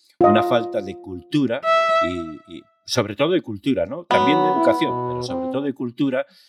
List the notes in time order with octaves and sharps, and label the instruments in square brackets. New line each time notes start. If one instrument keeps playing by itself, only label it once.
[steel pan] F4 D#5
[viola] E5
[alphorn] F#3 [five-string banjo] B3
[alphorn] E4
B2
C4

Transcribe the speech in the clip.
una falta de cultura y, sobre todo de cultura, ¿no? También de educación, pero sobre todo de cultura,